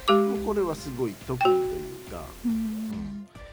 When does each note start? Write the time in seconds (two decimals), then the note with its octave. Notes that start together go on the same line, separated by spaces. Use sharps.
0.08 G#3 G4 D6
1.41 F#4 G5